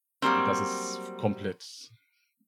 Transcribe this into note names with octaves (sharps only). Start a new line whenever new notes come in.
F#3 G3 A#3 C4